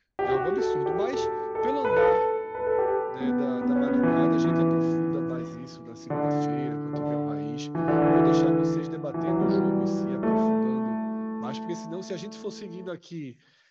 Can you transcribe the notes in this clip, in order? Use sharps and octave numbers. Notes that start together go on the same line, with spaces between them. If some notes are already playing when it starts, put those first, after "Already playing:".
G4
F#4
A4
G4
A4
A4
B4
A4
B4
A4
G4
B3
B3
C#4
B3
E3
E3
D3
D3
E3
D3
E3
E3
F#3
G3
A3